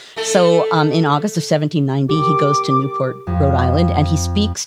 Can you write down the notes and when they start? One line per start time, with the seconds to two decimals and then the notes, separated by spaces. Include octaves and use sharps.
0.16 A3 A4
2.09 G4 A#4 D6
3.27 F2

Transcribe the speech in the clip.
So um, in August of 1790, he goes to Newport, Rhode Island, and he speaks